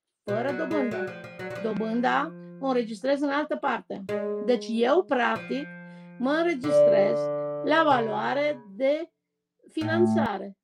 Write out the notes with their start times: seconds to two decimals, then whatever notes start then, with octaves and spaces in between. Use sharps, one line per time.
0.28 B2
0.49 F#3
0.71 G#3
0.91 F#3
1.07 F3
1.24 F3
1.39 F#3
1.50 F#3
1.55 F3
4.09 G#3
5.36 F3
6.64 D3
7.91 C#3
9.81 A2